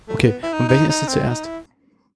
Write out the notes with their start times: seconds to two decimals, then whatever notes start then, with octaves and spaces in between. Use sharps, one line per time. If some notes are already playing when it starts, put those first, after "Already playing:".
0.08 A3
0.23 B3
0.43 E4
0.53 D#4
0.68 D#4
0.89 D#4
1.08 C4
1.29 D#4
1.44 E4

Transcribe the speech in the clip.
Okay, und welchen isst du zuerst?